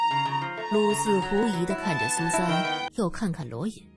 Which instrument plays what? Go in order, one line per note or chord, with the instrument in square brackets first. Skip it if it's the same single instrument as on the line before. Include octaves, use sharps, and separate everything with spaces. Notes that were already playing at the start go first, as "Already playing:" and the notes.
Already playing: [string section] A#5
[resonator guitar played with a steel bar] C#3
C#3
F3
[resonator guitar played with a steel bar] A3 [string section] A#5
[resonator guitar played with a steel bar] A3
C#3
C#3
F#3
B3
F#3
E4
[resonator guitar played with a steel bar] B3 [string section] A5
[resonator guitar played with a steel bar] B3
F#3
E4
[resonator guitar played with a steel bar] D#3 [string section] G5
[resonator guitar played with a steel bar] B3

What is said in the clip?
鲁四狐疑的看着苏三，又看看罗隐，